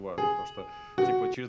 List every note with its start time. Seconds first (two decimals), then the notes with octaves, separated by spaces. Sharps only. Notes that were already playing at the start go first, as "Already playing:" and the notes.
0.18 G#4
0.98 F#4